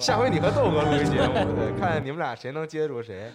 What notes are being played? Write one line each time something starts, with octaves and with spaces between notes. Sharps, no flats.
A1 G5
G2 E3
A1
A2 E3 A3
F#1 F#5
E2 D3 G3
G1
G2 F#3 A3
B1 G4
A2 G3